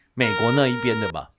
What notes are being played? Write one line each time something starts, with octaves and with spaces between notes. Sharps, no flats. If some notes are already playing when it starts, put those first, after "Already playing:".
A#4
A#4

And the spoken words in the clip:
美国那一边的吧。